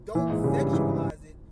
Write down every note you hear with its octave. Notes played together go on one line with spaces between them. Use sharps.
A#2 E3
G#2
G2 C#3
G2
G#2 E3